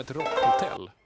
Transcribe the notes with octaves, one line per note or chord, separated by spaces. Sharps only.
A4
E5
A#4
C5
G4